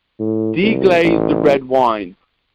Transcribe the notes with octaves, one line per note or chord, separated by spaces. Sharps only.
A2
C2
A1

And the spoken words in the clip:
Deglaze the red wine.